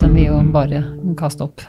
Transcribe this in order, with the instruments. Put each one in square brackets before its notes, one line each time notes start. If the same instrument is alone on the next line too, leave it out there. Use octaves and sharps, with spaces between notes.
[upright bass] D3 D4